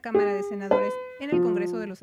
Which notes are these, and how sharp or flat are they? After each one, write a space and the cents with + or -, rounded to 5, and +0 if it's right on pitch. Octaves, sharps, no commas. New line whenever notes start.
G#4 -45
B4 +40
F3 +25